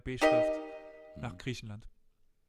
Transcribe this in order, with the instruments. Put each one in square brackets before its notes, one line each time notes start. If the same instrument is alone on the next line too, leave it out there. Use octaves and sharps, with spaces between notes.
[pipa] D#4 G4 A#4 D#5